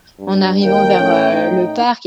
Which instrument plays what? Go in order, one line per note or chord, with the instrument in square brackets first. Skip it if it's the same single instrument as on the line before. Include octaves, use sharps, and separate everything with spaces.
[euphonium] G2
[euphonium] D#2 [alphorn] A#4 [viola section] G5
[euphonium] A2 [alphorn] C#4
[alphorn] D#4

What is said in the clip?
en arrivant vers le parc.